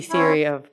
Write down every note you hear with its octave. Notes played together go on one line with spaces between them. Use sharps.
C4 C#4 E4 C#5